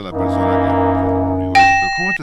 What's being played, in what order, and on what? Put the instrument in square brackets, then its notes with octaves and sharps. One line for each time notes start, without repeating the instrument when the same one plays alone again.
[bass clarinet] F#2 [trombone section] E3 A#3 D#4
[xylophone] G5 [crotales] A#6 E7